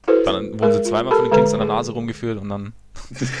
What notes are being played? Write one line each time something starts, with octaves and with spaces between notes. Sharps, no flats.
E4 F#4 A4 B4 C5
G#3 G#4 A#4
F4
G4 A4 A#4 A5 B5
D3 G#3 A4 B4 A#5
G#4